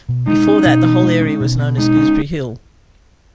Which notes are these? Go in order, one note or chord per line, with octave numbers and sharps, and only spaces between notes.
B2
G#3 D#4
C#4
B2
B2
G#3
C#4
B2
B2
G#3 D#4
C#4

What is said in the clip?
Before that, the whole area was known as Gooseberry Hill.